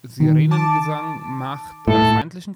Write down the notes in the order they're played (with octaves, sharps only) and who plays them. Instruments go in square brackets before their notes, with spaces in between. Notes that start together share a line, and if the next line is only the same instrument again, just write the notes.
[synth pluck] D#3
A5 D6
[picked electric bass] A2 [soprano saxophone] A4